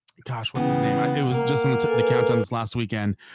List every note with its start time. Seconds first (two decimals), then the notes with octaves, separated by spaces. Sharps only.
0.55 C#3 E3 B3 F#5 G5
1.31 A#3 A#4
1.86 A4 B4 G#5